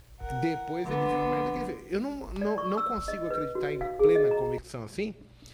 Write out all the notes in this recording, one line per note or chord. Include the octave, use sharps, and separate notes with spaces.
A#4 F#5
D3 B3
D5
C#6
E6
D#5
B4
F#4
F5
G#4
D#5
A#5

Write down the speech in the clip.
Depois ele viu a merda que ele fez. Eu não, não, não consigo acreditar em plena convicção assim